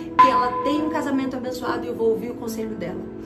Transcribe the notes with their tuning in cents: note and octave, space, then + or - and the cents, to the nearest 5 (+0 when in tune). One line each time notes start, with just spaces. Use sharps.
B5 +30